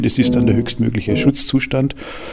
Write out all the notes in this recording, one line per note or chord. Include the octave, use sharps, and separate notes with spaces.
C#2 B2 F#3 B3
D3 F#3 B3 D#4 G#4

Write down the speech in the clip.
Das ist dann der höchstmögliche Schutzzustand.